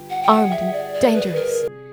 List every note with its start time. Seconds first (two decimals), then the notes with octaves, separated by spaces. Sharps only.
0.10 F#5
0.23 G5
0.31 F#5
0.51 E5
0.73 D5
0.94 D5
1.08 A#4
1.14 B4
1.36 A#4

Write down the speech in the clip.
armed and dangerous.